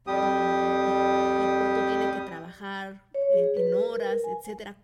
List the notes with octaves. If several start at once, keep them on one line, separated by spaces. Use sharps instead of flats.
F2 G3 G4 D#6
C#5
G#4
B4
A#4
G#5